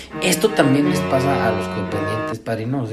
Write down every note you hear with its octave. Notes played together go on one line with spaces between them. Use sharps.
D#3
D#3
F#2 F#3
D#3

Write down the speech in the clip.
Esto también les pasa a los codependientes, padre, ¿no?